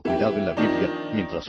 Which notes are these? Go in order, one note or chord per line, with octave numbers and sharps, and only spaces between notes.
E3 E4 G4
D#3 F3 D4 D#4